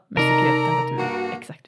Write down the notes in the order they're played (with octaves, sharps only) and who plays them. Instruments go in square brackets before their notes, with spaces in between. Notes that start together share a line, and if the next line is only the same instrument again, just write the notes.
[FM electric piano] C3 D#4 [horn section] A4 D5 A#5 [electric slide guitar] A#4
[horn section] G2 A#3 F#4